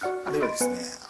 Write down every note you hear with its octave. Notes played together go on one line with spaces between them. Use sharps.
F#4 D5 F#5 F6 F#6
F#4
D#5 B5 C6 A6 D7
B3 B4 G#5 C#7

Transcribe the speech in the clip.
あるいはですね